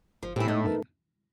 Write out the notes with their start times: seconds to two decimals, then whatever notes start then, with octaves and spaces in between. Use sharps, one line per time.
0.23 G1 F3
0.36 A2 C4 E4 G4 G#5
0.48 A3 D#4 D#5
0.64 D#4 A#4 B4